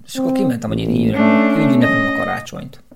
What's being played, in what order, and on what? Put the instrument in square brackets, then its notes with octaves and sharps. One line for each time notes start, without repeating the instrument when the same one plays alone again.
[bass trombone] C4
A1
[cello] A3 D4 [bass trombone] C#4
[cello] D#5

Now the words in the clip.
és akkor kimentem, hogy én így ünneplem, így ünneplem a karácsonyt.